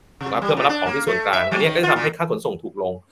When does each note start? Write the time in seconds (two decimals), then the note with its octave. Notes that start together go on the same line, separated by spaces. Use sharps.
0.21 C3
0.42 G3
0.57 A#2
0.69 D4
0.86 A#3
1.07 A3
1.33 E5
1.51 F#3
1.65 D#3
1.83 F4
1.96 A#2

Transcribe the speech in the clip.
ถูกไหมเพื่อมารับของที่ส่วนกลาง อันนี้ก็จะทำให้ค่าขนส่งถูกลง